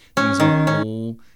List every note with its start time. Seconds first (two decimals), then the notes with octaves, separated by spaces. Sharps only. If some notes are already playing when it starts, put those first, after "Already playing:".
0.17 C#4
0.40 D#3
0.67 C#4